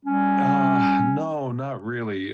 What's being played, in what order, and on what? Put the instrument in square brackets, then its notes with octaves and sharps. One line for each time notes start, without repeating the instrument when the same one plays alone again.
[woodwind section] G3 C#4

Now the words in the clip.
Uh no, not really.